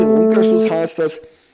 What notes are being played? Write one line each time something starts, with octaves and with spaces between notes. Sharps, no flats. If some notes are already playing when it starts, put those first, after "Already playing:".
Already playing: A3